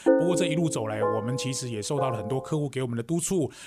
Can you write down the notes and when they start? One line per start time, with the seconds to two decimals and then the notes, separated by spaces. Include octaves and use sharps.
0.06 C#4 E4 A4 C5
1.01 B4 D#5 G#5 C6
1.97 A4 C5 F5 G#5 C6